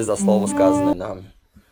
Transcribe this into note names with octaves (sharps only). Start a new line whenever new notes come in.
G3
D4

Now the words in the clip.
за слово, сказанное нам.